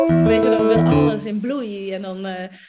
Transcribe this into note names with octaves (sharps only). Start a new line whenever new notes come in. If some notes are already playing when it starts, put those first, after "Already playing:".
Already playing: E4
E2
A3
A3
A3
E2
D3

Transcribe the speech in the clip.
weet je, dan wil alles in bloei. En dan uh,